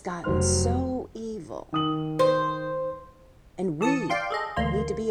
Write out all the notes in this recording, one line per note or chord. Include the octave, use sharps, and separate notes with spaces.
F1 F#3 C5 C6 F6
D#3 D#6 F#7
C5
E3 A5 D#6 C#7
D5 F5 G5 C6
G#4 A4 D#5
A1 D2 A#3 C6